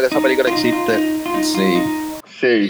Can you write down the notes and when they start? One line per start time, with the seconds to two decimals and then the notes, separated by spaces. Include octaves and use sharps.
0.12 D#4
0.47 F4
0.53 D#4
0.65 D#4
0.72 F4
0.93 D#4
1.26 F4
1.34 D#4
1.55 F4
1.75 D#4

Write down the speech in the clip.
que esa película existe. Sí. Sí,